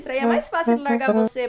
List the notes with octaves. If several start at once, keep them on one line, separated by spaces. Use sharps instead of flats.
A#3
A#3
A#3
G#3
A3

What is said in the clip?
trair, é mais fácil ele largar você